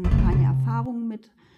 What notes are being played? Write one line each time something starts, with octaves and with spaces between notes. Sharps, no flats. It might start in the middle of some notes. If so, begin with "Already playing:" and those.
F2
B2
G#2
A2
C3